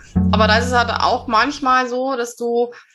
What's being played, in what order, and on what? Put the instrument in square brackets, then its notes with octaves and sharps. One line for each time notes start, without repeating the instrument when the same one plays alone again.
[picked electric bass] F2 F#3 A3